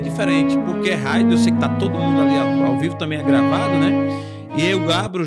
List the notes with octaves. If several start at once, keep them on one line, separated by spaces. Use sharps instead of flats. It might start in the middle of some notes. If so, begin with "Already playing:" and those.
Already playing: E2 C#3 E3
C#4
G#3
G#2 E3 A#3
B3
C#4
G#2 D#3
C#4
A#2 D#4